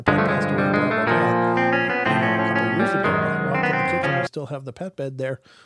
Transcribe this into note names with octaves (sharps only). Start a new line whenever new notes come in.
G2 D3 F3 G#3
A3
G#3
G3
G#3
A3
A#2 F3 A#3
C4
C#4
B3
A2 F3 C4
C#4
C#4
C#4
G3
F#2 D#3 G#3
C4
B3
C4
C#3 F3 C#4